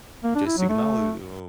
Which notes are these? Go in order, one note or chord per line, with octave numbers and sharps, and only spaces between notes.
A#3
D4
E4
F#3
A3